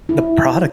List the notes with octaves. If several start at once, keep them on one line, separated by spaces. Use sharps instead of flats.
E4